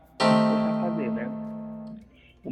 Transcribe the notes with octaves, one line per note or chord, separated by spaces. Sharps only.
D#3 A3 C4 G4